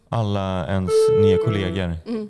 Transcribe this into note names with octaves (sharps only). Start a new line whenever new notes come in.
A4
E3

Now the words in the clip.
Alla ens nya kollegor.